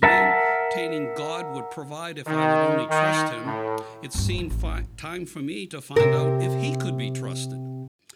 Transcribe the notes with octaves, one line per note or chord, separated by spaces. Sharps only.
A#4 E5 F#5 A5
D#3
D#3
A2
D1 G2
F3
A1
C3 A#4